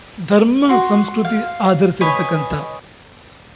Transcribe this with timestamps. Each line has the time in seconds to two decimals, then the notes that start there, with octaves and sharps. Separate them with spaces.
0.69 F#4 C6
1.25 F5
2.01 B4 C#5 D#5 G#5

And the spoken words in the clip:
ಧರ್ಮ, ಸಂಸ್ಕೃತಿ ಆಧರಿಸಿರ್ತಕ್ಕಂಥ.